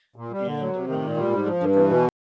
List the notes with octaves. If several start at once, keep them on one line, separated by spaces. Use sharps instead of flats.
A#2
G3
D3
F#3
C3
D#3
A#2
G3
G#2
F3
G2
E3
B2